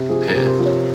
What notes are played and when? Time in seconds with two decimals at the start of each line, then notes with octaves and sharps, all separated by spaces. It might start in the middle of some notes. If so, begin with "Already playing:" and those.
Already playing: C3
0.09 F3 G#4
0.28 A#4
0.34 C3
0.47 C5
0.59 F3
0.65 C#5